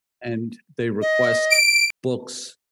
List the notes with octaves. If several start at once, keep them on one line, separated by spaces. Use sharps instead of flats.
D#5
D7